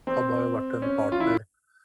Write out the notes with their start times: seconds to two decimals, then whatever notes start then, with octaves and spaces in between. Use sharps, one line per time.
0.07 C4
0.82 C#4
1.12 F4
1.20 E4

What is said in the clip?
KAB har jo vært en partner